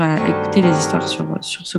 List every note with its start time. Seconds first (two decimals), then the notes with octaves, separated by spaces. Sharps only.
0.16 G2 D#3 F#3 A3 C4
0.62 G2 D#3 F#3 A3 C4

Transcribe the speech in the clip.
à écouter les histoires sur, sur ce